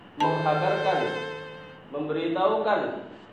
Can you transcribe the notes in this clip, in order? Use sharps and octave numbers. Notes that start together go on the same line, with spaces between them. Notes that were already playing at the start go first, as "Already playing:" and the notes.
D#3 G#4 A4 C5 A5 B5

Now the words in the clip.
mengkhabarkan, memberitahukan